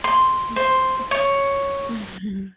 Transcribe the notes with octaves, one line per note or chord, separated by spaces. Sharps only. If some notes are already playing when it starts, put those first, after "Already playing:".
C6
C5
C#5